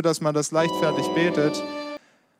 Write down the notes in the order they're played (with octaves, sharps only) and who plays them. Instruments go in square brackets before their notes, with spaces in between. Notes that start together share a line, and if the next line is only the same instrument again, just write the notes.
[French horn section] E2 G#2 F#3 [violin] B5
[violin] D4 D5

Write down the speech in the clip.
dass man das leichtfertig betet.